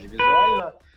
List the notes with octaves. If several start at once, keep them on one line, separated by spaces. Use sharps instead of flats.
B4